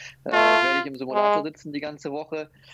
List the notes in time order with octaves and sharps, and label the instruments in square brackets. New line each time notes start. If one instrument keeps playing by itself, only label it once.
[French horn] A3 [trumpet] F4
[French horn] G#3